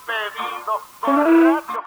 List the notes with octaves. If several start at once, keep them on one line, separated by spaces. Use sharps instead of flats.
C#4
D4
E4